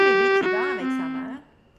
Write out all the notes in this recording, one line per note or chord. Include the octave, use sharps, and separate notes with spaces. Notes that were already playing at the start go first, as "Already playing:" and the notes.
Already playing: G4
F#4
C4